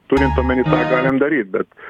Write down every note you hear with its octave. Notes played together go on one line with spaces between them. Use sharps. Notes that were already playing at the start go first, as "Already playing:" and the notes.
D2 G#5 A#5
D#3 F#3 D#4 F4